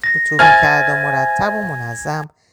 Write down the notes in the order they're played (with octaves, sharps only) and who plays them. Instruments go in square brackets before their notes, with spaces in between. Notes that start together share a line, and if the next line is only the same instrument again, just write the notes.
[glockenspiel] A#6
[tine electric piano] C5 E5 A6 [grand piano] G#5 F6 [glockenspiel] G#6